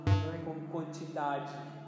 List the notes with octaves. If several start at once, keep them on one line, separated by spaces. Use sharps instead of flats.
G2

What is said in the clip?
não é com quantidade,